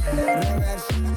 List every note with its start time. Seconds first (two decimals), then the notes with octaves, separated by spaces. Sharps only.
0.07 D5
0.13 D4
0.18 D5
0.23 C5
0.28 F5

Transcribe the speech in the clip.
reversa.